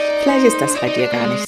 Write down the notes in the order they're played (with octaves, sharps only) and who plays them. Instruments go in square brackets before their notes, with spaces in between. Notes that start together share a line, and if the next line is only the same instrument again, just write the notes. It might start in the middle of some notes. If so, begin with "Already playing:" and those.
Already playing: [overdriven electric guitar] D#4 [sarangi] D5
[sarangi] C5
[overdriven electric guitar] D4
[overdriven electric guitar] D#4 [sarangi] D5
[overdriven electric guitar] D#4
D4
A#3
G#3